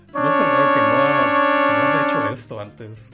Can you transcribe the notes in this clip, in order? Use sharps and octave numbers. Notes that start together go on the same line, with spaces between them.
C#4 D4 C#5